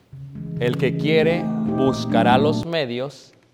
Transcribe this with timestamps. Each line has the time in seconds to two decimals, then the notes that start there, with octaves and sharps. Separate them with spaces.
0.13 C#3
0.35 E3 G#3
0.56 C#3
0.79 E3 G#3
1.00 A3
1.22 C4 D#4 G4
1.44 A3
1.66 C4 D#4 G4
1.87 A#2
2.10 F#3 A3 D4
2.31 A#2